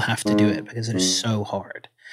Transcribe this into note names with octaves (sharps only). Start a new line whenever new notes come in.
G#2
F#2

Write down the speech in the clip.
have to do it because it is so hard.